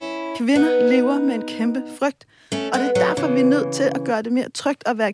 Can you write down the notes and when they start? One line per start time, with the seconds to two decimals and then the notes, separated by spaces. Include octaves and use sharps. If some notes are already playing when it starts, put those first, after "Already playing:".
Already playing: C#4 E4
0.55 B3 D#4
2.52 A3 C#4
2.74 G#3 B3
2.95 F#3 A3
3.17 C#3 E3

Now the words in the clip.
Kvinder lever med en kæmpe frygt, og det er derfor, vi er nødt til at gøre det mere trygt at være